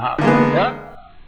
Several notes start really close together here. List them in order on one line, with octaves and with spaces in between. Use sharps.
D3 A#3 G#3 B3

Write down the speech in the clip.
hat. Ja?